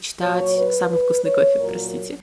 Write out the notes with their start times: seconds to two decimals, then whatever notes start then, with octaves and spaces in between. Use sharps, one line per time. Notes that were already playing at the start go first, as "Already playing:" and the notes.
0.21 A#2 F#3 C#5
0.55 B4
0.89 B4
1.24 C#5
1.57 A#2 F#3 A#4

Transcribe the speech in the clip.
читать... Самый вкусный кофе, простите.